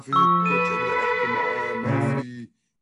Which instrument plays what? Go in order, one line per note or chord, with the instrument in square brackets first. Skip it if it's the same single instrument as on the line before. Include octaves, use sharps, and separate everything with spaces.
[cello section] F3 [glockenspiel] C#6 E6
[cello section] A4 B4 [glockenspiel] D#7
[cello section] A#2 C#3